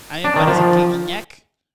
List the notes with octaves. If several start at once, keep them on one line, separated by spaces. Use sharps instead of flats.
D4
D#3
F3